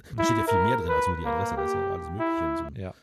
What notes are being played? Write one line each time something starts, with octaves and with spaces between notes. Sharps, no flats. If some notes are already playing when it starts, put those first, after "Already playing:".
E4
A#4
B4
A#3
G4
E4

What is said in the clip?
da steht ja viel mehr drin als nur die Adresse. Ja. Das ist ja alles Mögliche in so einem.